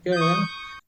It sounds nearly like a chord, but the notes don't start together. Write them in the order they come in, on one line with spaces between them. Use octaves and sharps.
G6 D#6 C#6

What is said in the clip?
Ja, ja.